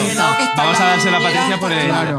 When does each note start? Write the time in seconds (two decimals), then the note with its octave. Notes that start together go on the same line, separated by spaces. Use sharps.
0.16 A4 F5
0.63 G4 B5 D#6
1.30 A#4 B4
1.68 A3 B4